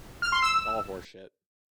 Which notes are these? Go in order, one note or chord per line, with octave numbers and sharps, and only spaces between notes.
F6
C6
E6